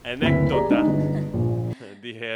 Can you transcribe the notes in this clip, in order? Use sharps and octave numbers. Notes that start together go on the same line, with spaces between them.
F#1 D2 C4 E4 B4 B6
G4 G#4 D5 A#5
G#3 D4 D#4 D#5
G1
A#1 A#2